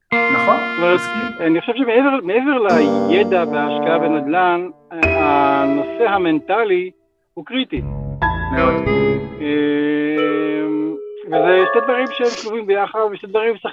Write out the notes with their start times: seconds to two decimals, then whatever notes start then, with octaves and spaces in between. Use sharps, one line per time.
0.12 A#3 F4 C6
2.70 G2 A#3
3.47 D3
5.03 E4 G4 E5 D#7
7.77 G1 C#2
8.22 A1 E2 A5 B5 G#6
8.56 C2 E3
8.86 D1 C#2 A2 C3 G#4
10.16 A4 B4 E6 D7 F#7
10.29 G#4
11.32 G#4 A4 C5 E5 F5 G5
11.57 C#5 C#6 D6 G#6 A6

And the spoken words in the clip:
נכון, זאת אומרת, אני חושב שמעבר לידע בהשקעה בנדל"ן, הנושא המנטלי הוא קריטי. מאוד. אה, וזה שתי דברים שהם שלובים ביחד, ושתי דברים